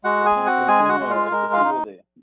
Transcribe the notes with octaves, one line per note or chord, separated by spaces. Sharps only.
G#3 F#4 F#5
G#4 G#5
C4
F#4 F#5
G#3 G#4 G#5
G#5
F#4 F#5
G#3
F4 F5
G#3 A#4
F4 F5
D#4